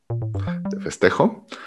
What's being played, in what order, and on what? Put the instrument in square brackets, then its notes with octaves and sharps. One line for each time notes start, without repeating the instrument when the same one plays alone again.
[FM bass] A#2
A2
G2
F3
G3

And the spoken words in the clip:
de festejo